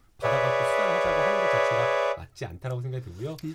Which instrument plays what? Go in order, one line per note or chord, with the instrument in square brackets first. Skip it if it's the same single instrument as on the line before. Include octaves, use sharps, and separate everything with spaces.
[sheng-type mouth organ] G#4 B4 C#5 D5 E5